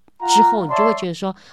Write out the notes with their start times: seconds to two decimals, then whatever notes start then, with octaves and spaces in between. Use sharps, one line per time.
0.22 F4 F#5 A#5
0.70 C#5 D5 E5 A5 C6